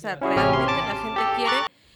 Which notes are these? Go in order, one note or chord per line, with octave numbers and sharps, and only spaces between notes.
C#4 E4 F#4 G#4
A1 C3 C#4 G4 G#5 F6
C6
A5 D6
G4 A4
A#5 C#6 D6 F#6 A6